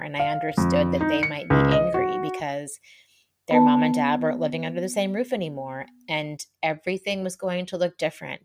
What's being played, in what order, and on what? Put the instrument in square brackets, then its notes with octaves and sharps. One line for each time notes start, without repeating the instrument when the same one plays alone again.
[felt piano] F5
F2
D#4
C#7
C#2
D#5
F#4
[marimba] B3 B4 A5